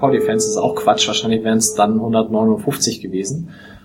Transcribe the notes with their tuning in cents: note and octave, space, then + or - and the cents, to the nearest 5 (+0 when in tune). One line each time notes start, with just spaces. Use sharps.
A4 -35
A4 -40